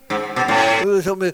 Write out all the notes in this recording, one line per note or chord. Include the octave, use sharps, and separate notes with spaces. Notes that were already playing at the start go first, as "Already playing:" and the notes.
G#2
B2
A2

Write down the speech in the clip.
Eh,